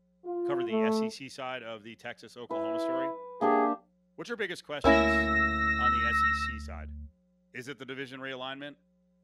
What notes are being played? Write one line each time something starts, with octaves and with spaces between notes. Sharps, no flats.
F4
A3
E4 B4
A#3 D4 G4 G#4
D2 A3 A#3 C#4 E4 E6 A#6